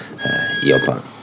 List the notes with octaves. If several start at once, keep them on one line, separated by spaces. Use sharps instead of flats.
G#6